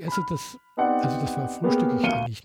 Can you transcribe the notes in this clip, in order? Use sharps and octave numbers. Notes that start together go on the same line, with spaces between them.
B5 F6
B3 C4 D#4 G4 D5 F#5
A#3 B3 C#4 G4 G#4
D2 F5 F6 C#7 D#7 G7